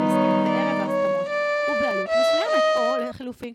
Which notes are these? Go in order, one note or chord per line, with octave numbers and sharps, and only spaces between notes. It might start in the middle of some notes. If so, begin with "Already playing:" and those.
Already playing: D#3 G3 B3 D#4
C#5
D5
C#5
D5
E5
D#5